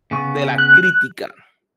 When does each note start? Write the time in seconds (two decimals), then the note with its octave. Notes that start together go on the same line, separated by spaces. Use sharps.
0.11 C#3 B3 C#6
0.58 F#6